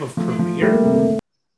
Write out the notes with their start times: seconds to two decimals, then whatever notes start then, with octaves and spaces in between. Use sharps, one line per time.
0.17 F3 A3
0.39 F3
0.61 G3 A3
0.72 A#3
0.83 C3 A3
0.94 A3